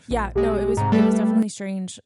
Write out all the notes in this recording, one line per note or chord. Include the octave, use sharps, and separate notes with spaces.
A#1
B1 G#3 G4
G#2 C3 A#5
G3 A3 A4 B4